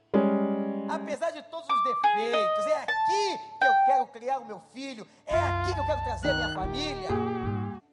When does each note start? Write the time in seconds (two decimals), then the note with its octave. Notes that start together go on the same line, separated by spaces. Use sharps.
0.14 G3 G#3 C#4
1.70 D6
2.04 G#4
2.33 D#5
2.88 A5
3.61 G5
5.31 C2 F#2 F4
5.75 A5
6.24 D#3 F#6
6.60 D#1 F4 G4
7.09 F#2 A#2 G#4
7.43 G#2 G3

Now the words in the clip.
Apesar de todos os defeitos, é aqui que eu quero criar o meu filho, é aqui que eu quero trazer a minha família.